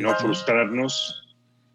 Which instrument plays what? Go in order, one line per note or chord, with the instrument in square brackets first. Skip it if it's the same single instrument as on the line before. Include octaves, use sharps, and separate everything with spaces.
[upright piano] C5 D#5 G#5 C6 F6 G6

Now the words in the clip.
Y, no, frustrarnos.